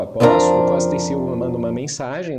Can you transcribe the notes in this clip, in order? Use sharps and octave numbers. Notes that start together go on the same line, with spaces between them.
F2 F3 D4 E4 A#4 A#5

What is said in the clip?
após, o Costa e Silva manda uma mensagem